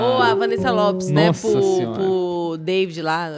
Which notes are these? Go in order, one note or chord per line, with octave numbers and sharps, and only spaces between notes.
G4
F#3
F4